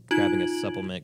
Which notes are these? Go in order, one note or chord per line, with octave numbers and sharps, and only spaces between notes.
D#4 F4 G#6 D7 F#7